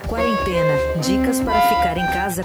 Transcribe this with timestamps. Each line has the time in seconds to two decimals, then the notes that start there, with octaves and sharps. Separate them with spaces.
0.18 C#5
0.54 C5
0.99 C4
1.48 F5 B5
1.98 G5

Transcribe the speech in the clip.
quarentena, dicas para ficar em casa